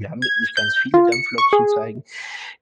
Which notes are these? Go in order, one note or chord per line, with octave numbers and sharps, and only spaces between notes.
G#6
G6
F4
C#7
C#6
G#4